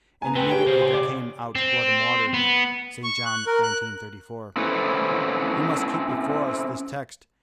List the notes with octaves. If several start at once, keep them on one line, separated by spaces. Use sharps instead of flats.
B3 G#5 A#5
A3 C4 B4 G5
G4 G#4 C#5 G5
C#3 C5
G5 G#5 C6
C#5 D5 D6
C4
B3
C#6
F#6
A#4
F#6
C4 C#4 E4 A4 B4 C#5